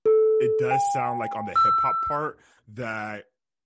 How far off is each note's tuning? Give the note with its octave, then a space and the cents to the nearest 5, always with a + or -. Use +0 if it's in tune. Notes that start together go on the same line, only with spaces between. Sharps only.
A4 -10
G5 +45
E6 +20